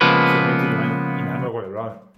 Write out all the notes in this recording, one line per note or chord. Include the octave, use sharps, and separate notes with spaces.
C#3 F3 G#3 A#3 B3 B4